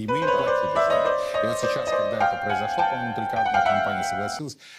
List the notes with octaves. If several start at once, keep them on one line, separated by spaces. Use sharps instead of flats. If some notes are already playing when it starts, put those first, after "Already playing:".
B4
C5
B4 C#5
C#5
C5 D5
D5 E5
C#5 D#5
C5 D5
C#5 D#5
C5 D5
D#5
C5 D5
F5 G5
F#5 G#5
G5 A5
G5
F#5
F5 G5
E5 F#5